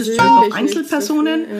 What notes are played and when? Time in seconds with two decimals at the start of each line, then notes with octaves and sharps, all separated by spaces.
0.19 A#4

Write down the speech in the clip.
es zurück auf Einzelpersonen.